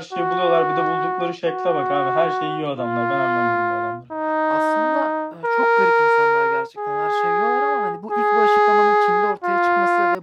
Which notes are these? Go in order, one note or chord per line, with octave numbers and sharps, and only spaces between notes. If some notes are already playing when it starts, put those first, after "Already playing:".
F#4
F#4
F4
D#4
A#4
G#4
G#4
F4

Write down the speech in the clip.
şeyi buluyorlar. Bir de buldukları şekle bak abi. Her şeyi yiyor adamlar. Ben anlamıyorum bu adamları. Ya aslında e, çok garip insanlar gerçekten her şeyi yiyorlar ama hani bu ilk bağışıklamanın Çin'de ortaya çıkması ve